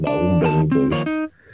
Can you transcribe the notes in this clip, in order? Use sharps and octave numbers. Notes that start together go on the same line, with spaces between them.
D4
E2 D#3 F4 A5
C4
D#3 F3 A#3 C#5
D#4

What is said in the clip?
waarom ben je boos?